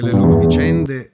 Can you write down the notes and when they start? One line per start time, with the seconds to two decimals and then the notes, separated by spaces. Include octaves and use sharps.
0.03 A#2
0.13 G2
0.23 E2